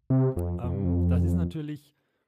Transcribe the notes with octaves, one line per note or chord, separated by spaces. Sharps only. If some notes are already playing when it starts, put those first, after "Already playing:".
C3
F2
F2
G2
F2